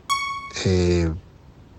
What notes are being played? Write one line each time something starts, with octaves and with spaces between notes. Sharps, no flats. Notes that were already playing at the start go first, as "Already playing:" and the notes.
C#6